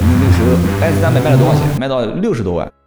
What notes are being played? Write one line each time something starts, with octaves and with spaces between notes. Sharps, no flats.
F2
G2
F2
G2
G2
B2
C3
D#3
D3